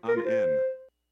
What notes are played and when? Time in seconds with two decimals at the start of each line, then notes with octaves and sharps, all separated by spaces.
0.08 A#4
0.17 F4
0.26 C5